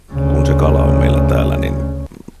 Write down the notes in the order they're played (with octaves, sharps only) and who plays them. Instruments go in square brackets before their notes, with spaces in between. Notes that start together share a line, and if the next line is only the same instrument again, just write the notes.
[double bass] D2 C#3